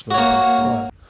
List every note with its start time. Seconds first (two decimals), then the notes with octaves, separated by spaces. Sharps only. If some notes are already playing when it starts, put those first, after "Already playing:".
0.11 F#4
0.14 C#5
0.18 A#3